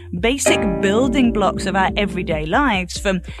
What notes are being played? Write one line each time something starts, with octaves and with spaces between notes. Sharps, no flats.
C#2 A2 G3 C#4 G4 D#5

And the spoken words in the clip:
basic building blocks of our everyday lives from